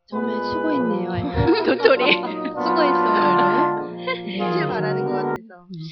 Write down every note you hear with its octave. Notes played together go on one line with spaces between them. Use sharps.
A#2 G#3 B3 G#4 B4
A#2 F3 A#3
B2 A#3 F#4 A#4
A#2 F#3 A#3 D4 F4
D#4
A#2 F#3 B3 D4 F4
D3 G#3 B3
A#2 F3 A#3
D#3 F#3 A#3 F4 G#4
F#4 A#4
D3 G#3 B3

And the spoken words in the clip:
정말 수고했네요 도토리 수고했어, 오늘도. 그래야지. 빛을 발하는 것 같아서 음.